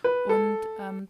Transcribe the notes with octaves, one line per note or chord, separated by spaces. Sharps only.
B4
A4